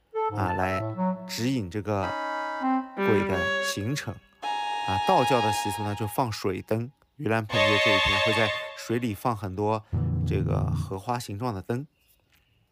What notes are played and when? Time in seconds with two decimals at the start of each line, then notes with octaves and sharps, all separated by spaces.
0.15 A4
0.30 G#2
0.47 A5
0.61 E5
0.79 A2
0.96 F#3
2.02 C#4 D#4 B5
2.62 C4
2.98 G3
3.33 C#5
4.42 G#5 A#5
7.51 C#5 D#5 A5 C6 C#6
9.93 F2 A#2 D3 E3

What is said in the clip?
啊，来指引这个鬼的行程啊。道教的习俗呢就放水灯，盂兰盆节这一天会在水里放很多这个荷花形状的灯。